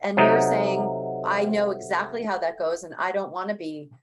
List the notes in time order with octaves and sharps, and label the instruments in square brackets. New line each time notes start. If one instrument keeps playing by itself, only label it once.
[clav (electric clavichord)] C3 F#3 D#4 [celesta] A4 E5 F#5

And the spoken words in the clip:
And you're saying, I know exactly how that goes, and I don't want to be